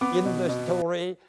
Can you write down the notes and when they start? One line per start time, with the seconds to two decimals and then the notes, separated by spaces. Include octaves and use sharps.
0.01 B3 D6
0.25 B2
0.48 B2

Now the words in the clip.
in the story